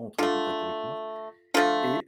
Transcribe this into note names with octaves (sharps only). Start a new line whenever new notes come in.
D3 A3 F4
D3 F3 A3 F4